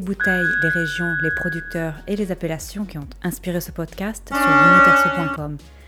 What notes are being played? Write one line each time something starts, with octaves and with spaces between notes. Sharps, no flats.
F#6 G#6
C#4 D4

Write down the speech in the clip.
bouteilles, les régions, les producteurs et les appellations qui ont inspiré ce podcast sur vinoterso.com